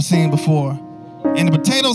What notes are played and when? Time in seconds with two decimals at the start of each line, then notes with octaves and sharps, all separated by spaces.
0.13 D#4 F4
1.24 C#4 D#4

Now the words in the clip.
seen before. And the potato